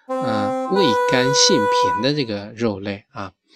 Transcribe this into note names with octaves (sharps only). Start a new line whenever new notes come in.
C4
B4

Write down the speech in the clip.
啊味甘性平的这个肉类啊。